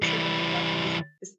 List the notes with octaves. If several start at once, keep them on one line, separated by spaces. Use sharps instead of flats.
E3 G3